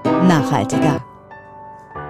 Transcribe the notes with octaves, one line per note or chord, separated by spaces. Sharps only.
C3 E3 B3 D#4
C4
C3 E3 B3 C4 E4
E4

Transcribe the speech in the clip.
nachhaltiger.